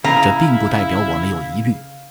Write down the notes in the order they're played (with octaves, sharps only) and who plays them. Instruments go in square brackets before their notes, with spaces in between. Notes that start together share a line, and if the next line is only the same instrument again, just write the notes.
[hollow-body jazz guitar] C#3 [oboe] E4 [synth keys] F5 [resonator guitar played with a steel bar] A#5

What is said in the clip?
这并不代表我没有疑虑。